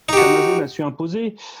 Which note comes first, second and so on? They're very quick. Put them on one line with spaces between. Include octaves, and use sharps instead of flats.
D#4 G4 F#4